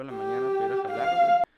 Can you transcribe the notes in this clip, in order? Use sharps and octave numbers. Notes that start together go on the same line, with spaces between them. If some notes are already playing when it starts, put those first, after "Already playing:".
G4
F5